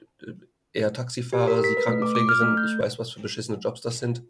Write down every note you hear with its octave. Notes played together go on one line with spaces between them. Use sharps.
G4
A#4
B6
B4
A3
D6
D6
F6
A3
G6